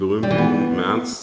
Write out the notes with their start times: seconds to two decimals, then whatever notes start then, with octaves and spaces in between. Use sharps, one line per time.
0.23 G3
0.31 E3
0.38 B3